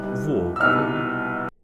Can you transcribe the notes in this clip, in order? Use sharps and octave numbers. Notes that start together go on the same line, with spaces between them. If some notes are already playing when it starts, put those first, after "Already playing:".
Already playing: C2 B2 G3 B3 D#4 F#6
E6
C2 B2 G3 B3 D#4 F6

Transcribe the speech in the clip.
вовкові,